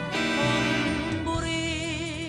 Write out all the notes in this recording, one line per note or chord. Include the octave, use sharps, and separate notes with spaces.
A#3 D#4 E4 G4